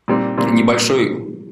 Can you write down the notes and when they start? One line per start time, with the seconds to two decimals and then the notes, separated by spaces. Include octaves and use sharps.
0.08 A#2 G3 C4
0.37 A#2 G3 C4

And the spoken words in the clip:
небольшой